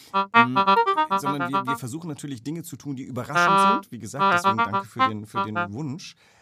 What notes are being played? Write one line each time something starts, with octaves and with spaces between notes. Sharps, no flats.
G3
A#3
G3
G3
A#4
G4
D#4
G3
G3
F3
G3
A#3
F3
G3
G3
F3
G3
A#3
G3
C4
G3
F3